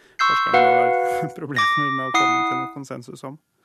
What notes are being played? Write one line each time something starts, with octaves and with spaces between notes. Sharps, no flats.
C6 C#6 E6 G6 C7
F#4 B4 F5 F#5
D6 A#6
E4 F#5 D#6 C7